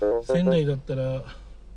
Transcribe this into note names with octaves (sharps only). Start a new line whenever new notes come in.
G#2
A#2
C3
C3